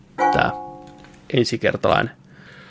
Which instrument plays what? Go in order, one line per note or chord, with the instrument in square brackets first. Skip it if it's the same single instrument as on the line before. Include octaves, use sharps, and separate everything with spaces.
[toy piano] D4 F4 C5 F#5 G#5 C#6